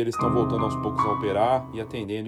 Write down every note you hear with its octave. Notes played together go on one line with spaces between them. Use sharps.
D#6
E2 C3 D#3 G#3 C6 D6
C6 D6
B5 C#6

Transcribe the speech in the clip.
eles estão voltando aos poucos a operar e atendendo